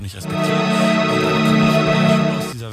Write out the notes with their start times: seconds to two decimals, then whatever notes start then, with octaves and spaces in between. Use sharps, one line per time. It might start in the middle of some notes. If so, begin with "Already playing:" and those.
0.18 D#3 F#3 A3 E5 D#6